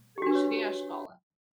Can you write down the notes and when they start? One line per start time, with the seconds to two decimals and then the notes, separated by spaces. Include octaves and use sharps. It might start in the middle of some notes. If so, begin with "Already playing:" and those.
0.18 G4
0.22 F#4
0.26 D4
0.31 B4
0.35 C#5